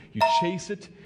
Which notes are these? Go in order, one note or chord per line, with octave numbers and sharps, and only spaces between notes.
E5 A#5